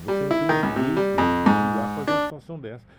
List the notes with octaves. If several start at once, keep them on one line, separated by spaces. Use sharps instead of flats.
G3
E4
D#3
C#2
C3
G3
F2
G#2
D4